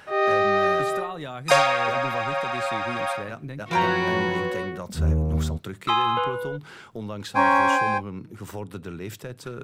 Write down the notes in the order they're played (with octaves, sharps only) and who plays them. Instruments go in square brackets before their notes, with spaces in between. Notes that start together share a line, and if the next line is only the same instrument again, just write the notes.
[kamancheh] G4 D#5
[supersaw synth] C#5 F5 G5 A#5 D#6
[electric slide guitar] F#2 F3 [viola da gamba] F#4 [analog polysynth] B4 C#5 [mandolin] F5 G5 A#5
[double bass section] D#2
[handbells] G#5 C6 D#6 E6
B4
[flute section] C#4 A#5 C#6 [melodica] C5 G5 G#5